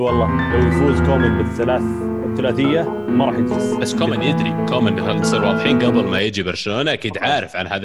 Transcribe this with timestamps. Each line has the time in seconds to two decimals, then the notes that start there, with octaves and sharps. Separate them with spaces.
0.07 E2 C6
0.28 C3
0.39 A6
0.50 E2
0.71 F3 B6
0.88 F6
0.93 E2
1.04 F6
1.14 C3
1.20 G#6
1.35 A2
1.58 F3
1.79 A2
2.01 A3
2.22 A2
2.44 F3
2.64 G#3 E6
2.87 G#3
3.08 B2
3.30 B2
3.51 G#3
3.72 G#3
3.93 A2
4.15 E3
4.36 A2
4.58 A3
4.80 A2
5.01 E3
5.22 A3 F6
5.32 E6
5.43 A3 F6
5.65 B2
5.87 B2